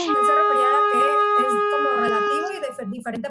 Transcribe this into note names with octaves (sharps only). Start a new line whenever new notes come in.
G#4
G#4